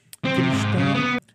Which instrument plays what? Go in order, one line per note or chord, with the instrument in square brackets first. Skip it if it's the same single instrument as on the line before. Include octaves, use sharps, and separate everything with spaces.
[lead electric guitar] C4
C3
G#2
C#3
B3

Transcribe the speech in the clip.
cristã